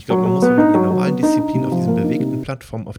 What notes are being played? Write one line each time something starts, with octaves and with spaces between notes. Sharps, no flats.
F#3
F#3
B3
D#4
F#3
F#3
B3
D#4
D#4
C3
F3
A#3
D#4
C3